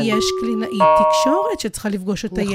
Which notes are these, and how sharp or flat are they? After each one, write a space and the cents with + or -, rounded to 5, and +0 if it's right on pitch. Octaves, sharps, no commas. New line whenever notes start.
F#4 +20 D6 +0
D#5 +0 A#5 +25 C#6 +0